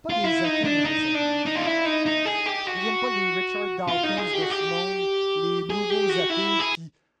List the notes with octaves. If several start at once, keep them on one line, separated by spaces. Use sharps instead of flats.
F4
E4
D#4
D4
D#4
D4
D#4
F4
E4
D#4
D#4
G#4
G4
F#4
F4
D#4
G#4
G4
F#4
G4
G#4
G4
F#4
E4
G#4